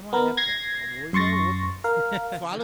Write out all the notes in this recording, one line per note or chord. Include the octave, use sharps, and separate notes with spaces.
B3 A#4
G#6 A#6 C7
F#2 C6 C#6 A6 A#6
A#4 F5